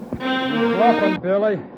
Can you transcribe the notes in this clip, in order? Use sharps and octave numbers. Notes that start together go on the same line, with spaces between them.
C4
A#3
D#4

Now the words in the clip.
He's bluffing, Billy.